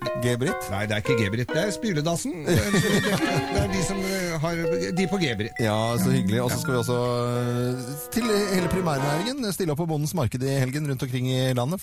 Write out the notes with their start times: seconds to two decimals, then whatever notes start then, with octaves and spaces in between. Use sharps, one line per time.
0.02 F4 D#5
0.47 F#4 C5
1.05 A#4 C5
1.48 D#4 B4 D#5
2.68 D6 A6 A#6
3.18 C#4 G4 F5 G#5
3.66 E4 F4 B4 G5
3.98 C7
4.64 B4
4.97 F#5
5.56 B6
5.98 F#3
6.50 E3
6.65 F6
7.33 F3 B3
8.21 B3 F4 D#5
8.58 A2 C3 A#3 E4
8.98 G#3 B3 D#4 F4 F#4 C5